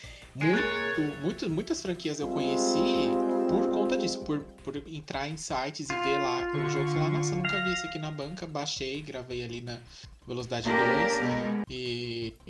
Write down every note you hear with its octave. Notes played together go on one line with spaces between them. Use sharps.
G#3
A#3 G#4 A#4 C#5 F#6 A6
G3 G#3 C4 F4
F4
D3 C#6
F5 A#6
A#3 C#4 D4 G4 A4 A#4
B2 G#3 B3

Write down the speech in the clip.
muito, muito, muitas franquias eu conheci por conta disso, por, por entrar em sites e ver lá o jogo e falar, nossa, nunca vi esse aqui na banca, baixei, gravei ali na velocidade 2 e,